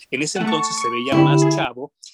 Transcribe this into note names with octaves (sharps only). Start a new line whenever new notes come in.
A3 F#5
A5 C#6
C#6
D3 E4 G4
G#4